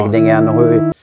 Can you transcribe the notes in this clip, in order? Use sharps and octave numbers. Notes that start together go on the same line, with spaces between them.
D#3 E4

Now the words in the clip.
läggningen och hur,